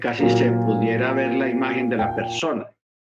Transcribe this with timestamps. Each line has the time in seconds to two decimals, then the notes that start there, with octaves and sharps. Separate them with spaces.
0.20 A#2 F#3 A#3
1.99 G5